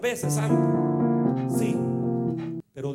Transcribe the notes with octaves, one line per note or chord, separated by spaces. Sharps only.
D3
F3 A#3 E4
D3
F3 A#3 E4
C3
F3 A#3
C3
F3 A#3
E3